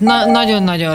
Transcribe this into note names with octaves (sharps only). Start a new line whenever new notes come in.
G5
F5
D#5
G5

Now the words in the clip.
na, nagyon-nagyon